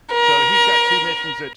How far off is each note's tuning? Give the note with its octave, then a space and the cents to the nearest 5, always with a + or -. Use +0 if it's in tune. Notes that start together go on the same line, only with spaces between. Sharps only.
A#4 +30